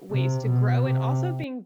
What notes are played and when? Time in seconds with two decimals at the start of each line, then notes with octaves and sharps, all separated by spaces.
0.12 C3
0.47 B2
0.83 C3